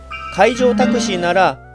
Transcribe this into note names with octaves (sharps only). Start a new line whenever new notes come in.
D#6 E6 G6 D7 D#7 F7
G#3 A#3
D#3 A#3 C4 A4 A#4 D5
F5